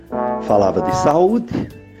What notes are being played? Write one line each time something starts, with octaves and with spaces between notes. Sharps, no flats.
B2 A3
D#3
F#3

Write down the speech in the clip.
Falava de saúde,